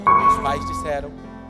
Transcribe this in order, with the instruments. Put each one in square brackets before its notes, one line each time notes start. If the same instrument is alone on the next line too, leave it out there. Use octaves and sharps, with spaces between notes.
[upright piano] C#6